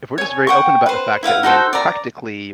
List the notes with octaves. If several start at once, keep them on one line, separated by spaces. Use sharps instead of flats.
C#5 G#5
F#5 G5 C#6
B4 C5
E4 B4 F5 F#5
D#4 F#4 A4 C5
D5 A#5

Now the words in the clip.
if we're just very open about the fact that we practically